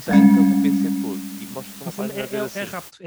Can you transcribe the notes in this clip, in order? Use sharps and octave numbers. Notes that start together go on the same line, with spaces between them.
G3 G#3 C#4